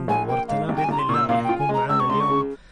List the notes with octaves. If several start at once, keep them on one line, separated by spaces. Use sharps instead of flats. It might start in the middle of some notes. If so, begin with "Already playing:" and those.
Already playing: F3
A#1 G#5
A#3 G5
G#2 F5
C2
G5
G#5
C2 A#5
C6
A#2 C#6
E6
A#2 F5
F4 G5
G#5
G#3 A#5
C#2 E6
C#6
C#2 C6
C#6
C#3